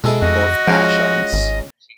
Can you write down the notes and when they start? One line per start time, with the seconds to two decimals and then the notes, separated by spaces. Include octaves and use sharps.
0.04 B2 G#3 E4 A4
0.22 F2 F#4 D#5
0.68 F3 G#3 C#4 F4
1.33 G#1